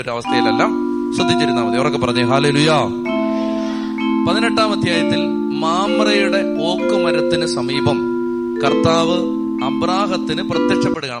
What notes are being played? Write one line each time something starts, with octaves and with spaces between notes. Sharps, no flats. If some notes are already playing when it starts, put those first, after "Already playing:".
B3 D4 F4 G5
B3 F4 F5
B3 F4
A3 C4 E4 E5
A3 C4 E4
A3 D4 F4 D5
A3 D4 F4 C5
C5
D5
E5
B3 F4 C5
B3 F4
A4
A3 C4 E4 B4
A3 C4 E4
B3 D4 F4 B4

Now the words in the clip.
ഒരു അവസ്ഥയിലല്ല. ശ്രദ്ധിച്ചിരുന്നാൽ മതി. ഉറക്കെ പറഞ്ഞേ ഹാലലുയാ. പതിനെട്ടാം അധ്യായത്തിൽ മാമ്രയുടെ ഓക്കുമരത്തിന് സമീപം കർത്താവ് അബ്രാഹത്തിന് പ്രത്യക്ഷപ്പെടുകയാണ്.